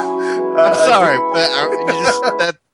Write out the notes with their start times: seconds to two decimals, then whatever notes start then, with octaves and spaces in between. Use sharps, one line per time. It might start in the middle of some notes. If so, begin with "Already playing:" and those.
Already playing: F#3 C#4 E4 G#5
0.36 G#3 B3 E4
0.72 E6
0.85 C#6
1.00 G#3 B3 E4 B5
1.31 G#5
1.63 G#3 B3 E4 B4
2.26 G#3 E4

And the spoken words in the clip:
Uh, I'm uh, sorry, but I, you just that